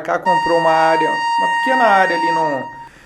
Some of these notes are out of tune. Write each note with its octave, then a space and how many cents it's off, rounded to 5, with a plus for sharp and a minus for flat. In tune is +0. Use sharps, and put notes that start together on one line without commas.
A#5 +0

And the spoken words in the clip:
cá, comprou uma área, uma pequena área ali no,